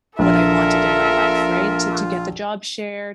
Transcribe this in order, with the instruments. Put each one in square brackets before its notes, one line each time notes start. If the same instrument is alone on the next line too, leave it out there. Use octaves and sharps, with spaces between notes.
[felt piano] A#1 [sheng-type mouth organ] F4 [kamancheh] A4 E5 [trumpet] A#4